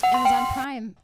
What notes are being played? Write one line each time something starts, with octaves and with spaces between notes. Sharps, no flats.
F#5
C6
G5